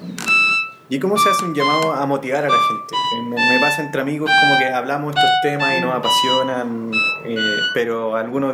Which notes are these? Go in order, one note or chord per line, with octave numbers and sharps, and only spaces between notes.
E6
D6
C6
D6
B5
A5
G5
F#5
A5
B5
E6
F#6